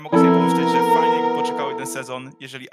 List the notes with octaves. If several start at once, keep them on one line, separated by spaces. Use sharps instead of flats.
F3 B3 C4 E4 A4 A#4